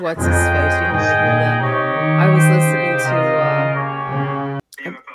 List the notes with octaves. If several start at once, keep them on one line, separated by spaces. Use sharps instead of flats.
F2 G#3 C#4 G#4 D#5 G5
G#2 D#4 G#4 D#5 G5
A#2
C3 D#4 G4 C#5
D#3
D#4 G4 C5 G5
C#3
C3 F4 A#4 D#5
C#3
A#3 C#4 G4 C#5
C#3